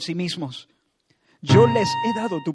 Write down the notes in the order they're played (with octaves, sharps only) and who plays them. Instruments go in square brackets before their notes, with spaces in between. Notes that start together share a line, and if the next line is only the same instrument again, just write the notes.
[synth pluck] G#2 C3 [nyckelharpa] A#5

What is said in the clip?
sí mismos. Yo les he dado tu